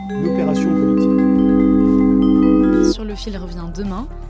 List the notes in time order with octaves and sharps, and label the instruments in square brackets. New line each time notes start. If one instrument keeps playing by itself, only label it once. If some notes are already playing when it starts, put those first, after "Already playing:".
Already playing: [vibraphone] G3
G#4
C4
B4
G3
D#4 G#4
G3
C4 B4
G3 G#4
D#4
G#4
G3
C4
G3
D#4
B3 B4
F4 G#4
G#4